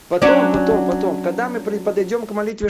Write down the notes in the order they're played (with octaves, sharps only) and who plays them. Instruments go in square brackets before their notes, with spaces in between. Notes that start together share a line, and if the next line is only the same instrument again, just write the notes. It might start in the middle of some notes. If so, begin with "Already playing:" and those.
[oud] F#3 C#4 D4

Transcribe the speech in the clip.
потом, потом, потом, когда мы подойдем к молитве